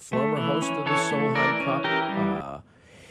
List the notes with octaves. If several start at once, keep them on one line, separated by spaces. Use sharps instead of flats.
A3
E3
C#4
E3 A4 C#5
A3
E3 A#4 D5
C#4
E3 G4 A#4
G3